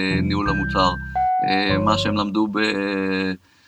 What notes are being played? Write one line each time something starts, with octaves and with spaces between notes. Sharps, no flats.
F2 C3 F3
C2 E3 G3 G6
F#5
G1 F3 C#5 C6